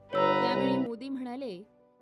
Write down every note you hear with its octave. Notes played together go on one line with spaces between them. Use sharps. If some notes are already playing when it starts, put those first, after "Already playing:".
G1 B4 C#5 A#5 E6
C2